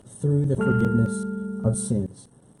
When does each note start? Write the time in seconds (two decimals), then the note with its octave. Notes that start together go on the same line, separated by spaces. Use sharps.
0.57 D#2 G3 A3 A4 F6